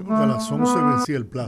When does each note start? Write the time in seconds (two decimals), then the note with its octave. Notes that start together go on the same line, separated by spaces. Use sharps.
0.09 A3
0.56 B3